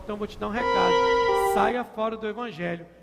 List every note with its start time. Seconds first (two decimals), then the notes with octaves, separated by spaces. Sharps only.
0.57 C4 A#4 B5
1.28 G4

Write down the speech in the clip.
Então vou te dar um recado. Saia fora do evangelho.